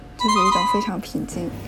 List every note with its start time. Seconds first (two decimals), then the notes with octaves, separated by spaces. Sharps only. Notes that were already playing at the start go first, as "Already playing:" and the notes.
0.21 B5
0.28 C6
0.36 D#6
0.44 C6
0.52 B5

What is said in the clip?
就是一种非常平静。